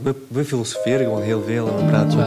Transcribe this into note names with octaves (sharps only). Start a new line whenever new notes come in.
C5 D#5
D#4 F4 A#4 C5
G3 C#4 A4 D5
D#3 A3 A#3 D4 E4
F5